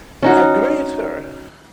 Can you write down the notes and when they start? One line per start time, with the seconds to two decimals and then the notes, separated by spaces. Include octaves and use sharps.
0.22 C#4 D#4 F#4